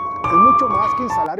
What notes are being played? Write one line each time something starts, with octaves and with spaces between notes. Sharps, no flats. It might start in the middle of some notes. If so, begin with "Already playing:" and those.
Already playing: C#6
D6
C#6
A5